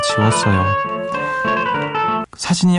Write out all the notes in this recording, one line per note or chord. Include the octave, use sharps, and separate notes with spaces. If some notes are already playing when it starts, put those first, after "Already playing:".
Already playing: D5
A4
F3 A3 A#4
B4
C5
D3 C#5
F3 A3
D3 C5
F3 A3 C#5
C5
B4
D3 A#4
A4
F3 A3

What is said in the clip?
지웠어요. 사진이